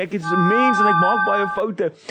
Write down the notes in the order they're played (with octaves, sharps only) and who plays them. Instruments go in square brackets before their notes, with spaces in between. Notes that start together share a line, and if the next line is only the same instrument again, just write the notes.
[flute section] G#5 D6 G6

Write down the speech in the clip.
Ek is 'n mens en ek maak baie foute,